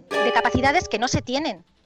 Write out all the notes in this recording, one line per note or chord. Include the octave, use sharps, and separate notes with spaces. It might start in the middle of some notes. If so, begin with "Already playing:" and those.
G4 G#4 C5 D5 G#5